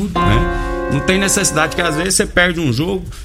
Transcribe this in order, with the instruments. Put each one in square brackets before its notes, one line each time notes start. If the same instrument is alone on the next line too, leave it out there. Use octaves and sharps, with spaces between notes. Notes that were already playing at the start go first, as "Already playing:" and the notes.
[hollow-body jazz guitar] F3 F4 [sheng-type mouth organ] C#4 F#4 C5
[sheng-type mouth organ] F4 A4 C5